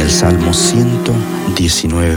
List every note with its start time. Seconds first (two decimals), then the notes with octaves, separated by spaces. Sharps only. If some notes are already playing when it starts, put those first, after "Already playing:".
Already playing: D#3 F3 F4 G4
0.13 F3 F4
0.36 G3 G4
0.48 D#4
0.59 F3 F4